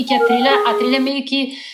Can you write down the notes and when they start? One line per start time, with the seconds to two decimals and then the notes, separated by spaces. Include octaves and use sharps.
0.09 G#5
0.19 A#4
0.29 F#5
0.39 G5
0.50 G#4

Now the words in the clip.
e que a trilha, a trilha meio que